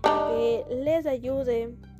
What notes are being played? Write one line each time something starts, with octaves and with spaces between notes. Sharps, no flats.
G3 D4 D#4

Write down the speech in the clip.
que les ayude